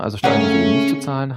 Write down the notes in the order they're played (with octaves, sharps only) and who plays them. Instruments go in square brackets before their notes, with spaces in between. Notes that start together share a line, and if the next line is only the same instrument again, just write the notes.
[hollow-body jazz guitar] G#2 A#4 F#5 [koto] C#3 G#4 [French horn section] A3 [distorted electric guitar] C#4